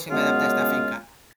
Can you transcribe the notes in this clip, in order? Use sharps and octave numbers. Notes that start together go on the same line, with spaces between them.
F#2 C#3 G#3 B3 F4